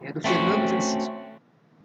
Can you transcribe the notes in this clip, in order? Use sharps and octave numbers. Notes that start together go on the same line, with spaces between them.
A3 C4 C#4 F#4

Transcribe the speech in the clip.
É do Fernando Francisco.